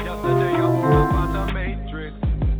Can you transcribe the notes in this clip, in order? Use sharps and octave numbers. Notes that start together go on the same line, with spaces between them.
C3 F4
B2 E4
D3 C4